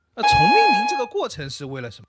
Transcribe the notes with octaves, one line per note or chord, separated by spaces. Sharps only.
G#5